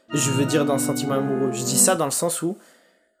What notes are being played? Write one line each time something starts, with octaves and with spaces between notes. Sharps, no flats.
A#2 E3 E4 D#5 A#5 F6
B2 D3 F#5
G#3 A3 F4 G#4
G3 A#3 B3